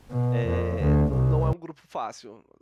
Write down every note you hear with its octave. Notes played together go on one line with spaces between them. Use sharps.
B2
F2
D2
C2